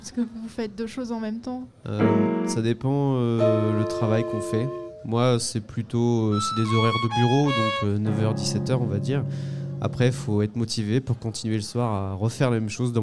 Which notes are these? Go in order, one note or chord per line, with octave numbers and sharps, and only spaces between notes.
F#3 G#3 A#3 E4
F4 A4 D#5
E6
C#6
G#5
C#5
F2 G#2 C#3 F#3 C#4 D4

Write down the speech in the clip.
Est-ce que vous faites deux choses en même temps euh, Ça dépend euh, le travail qu'on fait. Moi, c'est plutôt c'est des horaires de bureau, donc 9h-17h, on va dire. Après, il faut être motivé pour continuer le soir à refaire la même chose dans